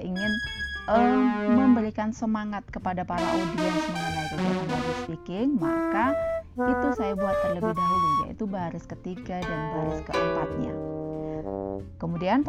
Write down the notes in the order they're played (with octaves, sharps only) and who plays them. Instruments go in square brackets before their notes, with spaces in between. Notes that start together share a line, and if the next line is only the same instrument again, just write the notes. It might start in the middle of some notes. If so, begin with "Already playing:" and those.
[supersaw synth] G#6
G#3
E4
D#4
G5
F#3
B3
[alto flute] E4
E5
B3
A4
D5
A3
C#6
[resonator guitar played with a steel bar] A3
[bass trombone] D#3
[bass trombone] E3 [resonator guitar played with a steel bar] G4 B4 C#5
[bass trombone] D#3
G2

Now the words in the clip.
ingin uh, memberikan semangat kepada para audiens mengenai kegiatan public speaking, maka itu saya buat terlebih dahulu yaitu baris ketiga dan baris keempatnya. Kemudian